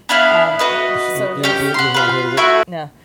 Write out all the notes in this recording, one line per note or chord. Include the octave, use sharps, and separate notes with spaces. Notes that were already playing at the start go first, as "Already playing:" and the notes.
B3 D4 E4 F5
F#4 B4 D#5
C#4 G4
F#5 C6
F4 B4
A3 E4 F#4 C#6